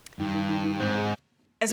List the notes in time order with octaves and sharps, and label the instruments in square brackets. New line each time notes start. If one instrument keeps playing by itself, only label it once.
[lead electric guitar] G2 [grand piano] D#3
[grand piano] D#3
D#3
D#3
[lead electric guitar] G#2 [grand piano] C4
[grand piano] G#3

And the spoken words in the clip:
As